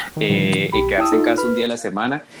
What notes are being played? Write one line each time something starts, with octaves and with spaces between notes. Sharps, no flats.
D#3
A2 D3 D#3 F3 G3
B1 G4 B5
E4 G5 A5 D#6 E6
D#4 F4 A4
B4 B5 F6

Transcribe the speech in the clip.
eh, y quedarse en casa un día a la semana